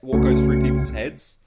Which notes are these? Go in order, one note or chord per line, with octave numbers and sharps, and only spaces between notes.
C2 C#3 A3 C#4 F#4